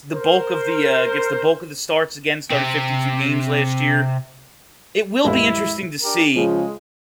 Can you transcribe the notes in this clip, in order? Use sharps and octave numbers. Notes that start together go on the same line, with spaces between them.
A#4 C5
C3 C4
A1 F2 G#3 E4
D4 G4 A#4
C#3 F3 G#3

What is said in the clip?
the bulk of the uh, gets the bulk of the starts again, started 52 games last year, it will be interesting to see